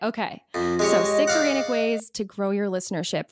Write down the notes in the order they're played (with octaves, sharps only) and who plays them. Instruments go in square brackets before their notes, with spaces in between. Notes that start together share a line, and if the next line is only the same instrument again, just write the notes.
[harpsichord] F2
[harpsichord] G#3 G4 C#5 [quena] D#5
[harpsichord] D5 F5 F#5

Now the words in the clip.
Okay, so six organic ways to grow your listenership.